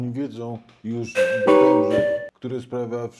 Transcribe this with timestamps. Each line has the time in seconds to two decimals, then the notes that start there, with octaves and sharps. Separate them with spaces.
1.16 C5
1.47 D#4 G4 B4 C#5
1.91 D5